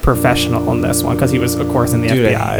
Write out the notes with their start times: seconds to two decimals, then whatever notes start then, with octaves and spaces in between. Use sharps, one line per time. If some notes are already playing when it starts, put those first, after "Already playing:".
0.14 F2 A#2 D4